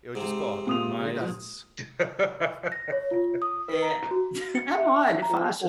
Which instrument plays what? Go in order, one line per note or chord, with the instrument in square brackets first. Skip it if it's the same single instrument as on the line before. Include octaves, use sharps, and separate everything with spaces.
[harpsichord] G#2 C3
[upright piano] A#2 D#6 F7
[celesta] A#6
C#5
F4
D#6
B4
A#5
F#4
C#7
E5
A#5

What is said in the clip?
Eu discordo, mas Verdade. é, é mole, é fácil.